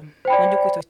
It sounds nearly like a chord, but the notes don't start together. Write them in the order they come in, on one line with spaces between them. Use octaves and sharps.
C5 G5 B5 D5